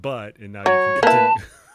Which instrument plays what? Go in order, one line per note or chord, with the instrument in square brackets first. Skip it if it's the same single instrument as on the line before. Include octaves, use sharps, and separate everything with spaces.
[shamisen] F#3 [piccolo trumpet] C#5
[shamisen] A#3 E4 [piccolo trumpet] B4 [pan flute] A5